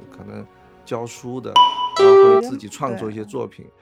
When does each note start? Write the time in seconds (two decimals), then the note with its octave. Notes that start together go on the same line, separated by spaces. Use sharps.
1.56 B5
1.96 G4 E5